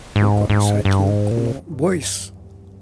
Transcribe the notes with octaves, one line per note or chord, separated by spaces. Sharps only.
G#2
G#2
G2
G#2
A#2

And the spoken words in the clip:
僕はね最近このボイス